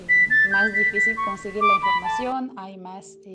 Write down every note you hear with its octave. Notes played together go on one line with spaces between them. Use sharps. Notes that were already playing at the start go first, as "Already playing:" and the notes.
B6
A6
G6
B6
B6
C#6
D6
B5
A5